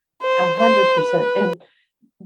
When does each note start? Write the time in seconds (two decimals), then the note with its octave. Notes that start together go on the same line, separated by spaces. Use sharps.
0.22 C5
0.60 C5
0.97 B4